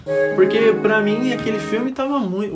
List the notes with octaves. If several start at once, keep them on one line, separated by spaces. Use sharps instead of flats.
D#3 G#4 C#5
G#3 C#4
G#4
D#3 F#4
F#4
G#3 C#4 D#4
D#3
G#3 C#4
D#3